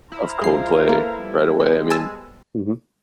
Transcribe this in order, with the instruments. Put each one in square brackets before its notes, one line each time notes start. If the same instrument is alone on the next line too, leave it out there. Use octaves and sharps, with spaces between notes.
[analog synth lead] E4 [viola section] C5 F5 A#5
[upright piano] C#2 F3 [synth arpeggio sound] G#3 C7
[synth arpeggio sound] A#3 [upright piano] A4 B4
[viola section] F3 G3 B3
[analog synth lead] G#3
[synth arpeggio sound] G#5 A5 E6